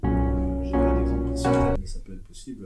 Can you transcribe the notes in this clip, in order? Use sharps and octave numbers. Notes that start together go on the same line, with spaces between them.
B1 A#2 F#3 C#4
B1 A#2 F#3 C#4
B2 A#3 C#4 F#4